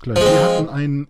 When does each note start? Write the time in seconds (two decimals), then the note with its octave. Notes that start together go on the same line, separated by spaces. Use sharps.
0.16 F3
0.21 G#3
0.26 C4